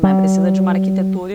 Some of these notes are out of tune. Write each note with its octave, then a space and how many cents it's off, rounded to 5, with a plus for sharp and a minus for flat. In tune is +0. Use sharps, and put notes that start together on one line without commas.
G3 -45